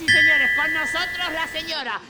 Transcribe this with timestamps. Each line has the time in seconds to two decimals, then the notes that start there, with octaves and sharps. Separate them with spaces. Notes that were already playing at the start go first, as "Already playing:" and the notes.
0.08 G#6 A6 B6 G7